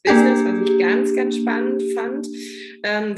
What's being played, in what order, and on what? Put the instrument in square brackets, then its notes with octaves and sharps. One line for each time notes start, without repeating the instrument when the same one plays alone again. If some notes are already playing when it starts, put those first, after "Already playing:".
[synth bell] A#3 D4 G4 G#4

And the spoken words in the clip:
Business, was ich ganz, ganz spannend fand. Ähm,